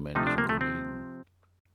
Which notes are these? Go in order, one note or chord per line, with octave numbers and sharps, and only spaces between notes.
C3 F3 A3 D#4
D4
A#3
A3
C4